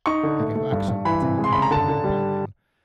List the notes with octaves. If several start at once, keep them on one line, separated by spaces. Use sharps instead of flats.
D#4 C#6
D3
A3
A3
G2
G2
E3 B5
C3
G#3
C6
C#3 B5
A#5
D3 A5
D3
G3